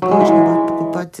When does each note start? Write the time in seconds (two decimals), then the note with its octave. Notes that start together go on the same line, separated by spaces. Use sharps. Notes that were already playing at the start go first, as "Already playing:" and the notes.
0.02 F#3
0.11 G#3
0.21 E3